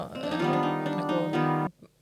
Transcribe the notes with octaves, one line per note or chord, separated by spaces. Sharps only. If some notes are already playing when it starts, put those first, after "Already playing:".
C4
D4
D#4
D#3 G3 B3 F4
D4
D#4
D4
D#4
D#3 G3 B3 F4